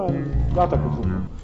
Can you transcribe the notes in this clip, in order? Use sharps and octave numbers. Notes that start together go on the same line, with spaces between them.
C#3
A#1
C#2
D2
F#2